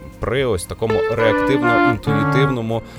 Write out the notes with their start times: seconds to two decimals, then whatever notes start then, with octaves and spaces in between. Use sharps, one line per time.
0.90 A4
1.19 D4 B4
1.63 F4
2.07 D3 C#4